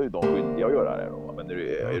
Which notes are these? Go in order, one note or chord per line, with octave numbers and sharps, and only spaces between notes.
D3 A3 A#3 G4 A#4 C5